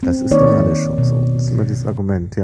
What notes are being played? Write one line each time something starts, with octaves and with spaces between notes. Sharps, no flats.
C4
D#3 A#3 D#4 C#5 D5
B2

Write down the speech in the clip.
Das ist doch Mhm. alles schon so. Das ist immer dieses Argument, ja.